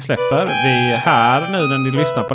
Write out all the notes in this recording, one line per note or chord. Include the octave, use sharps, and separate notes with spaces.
B4 D5
G5 G#5
D5 G5
D#6
B4 E5